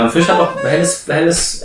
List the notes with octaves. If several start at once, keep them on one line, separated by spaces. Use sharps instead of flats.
C5
A4
D5
C5
C#5